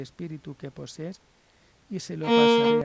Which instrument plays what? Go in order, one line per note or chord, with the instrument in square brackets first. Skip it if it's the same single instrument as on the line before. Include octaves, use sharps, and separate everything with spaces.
[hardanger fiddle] A#3